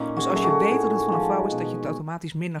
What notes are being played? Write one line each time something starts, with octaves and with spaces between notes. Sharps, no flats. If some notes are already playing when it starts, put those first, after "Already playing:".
Already playing: A#2 C#4 D#4
F#4 G#4
F#3
A3
F#4 G#4
A2 F#4 G#4
F3 G#3
B2